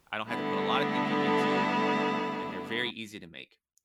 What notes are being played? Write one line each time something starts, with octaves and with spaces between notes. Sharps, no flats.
D3 G3 A3 B3 D4 E4